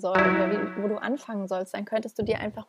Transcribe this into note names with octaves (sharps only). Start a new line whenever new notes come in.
F#3 E4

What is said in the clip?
soll oder wie, wo du anfangen sollst, dann könntest du dir einfach